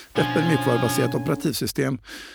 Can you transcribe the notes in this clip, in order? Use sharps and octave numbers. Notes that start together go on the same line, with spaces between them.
B2 D3 F3 C#4 G#5